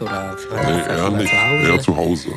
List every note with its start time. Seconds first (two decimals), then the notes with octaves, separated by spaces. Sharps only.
0.06 G4 D6 F6
0.57 C#5 F5 B5
1.25 D#4 F5 C7 D#7 F7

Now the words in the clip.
oder Nee, eher nicht. zu Hause? Eher zu Hause.